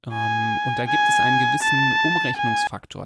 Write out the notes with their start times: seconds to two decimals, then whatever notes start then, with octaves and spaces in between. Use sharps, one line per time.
0.14 G#5
0.87 G#5
1.62 A5
2.37 G#5